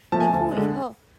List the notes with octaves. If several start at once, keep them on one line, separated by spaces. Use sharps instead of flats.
F3 A3 A5
G#5
A5
D2
D3 G#3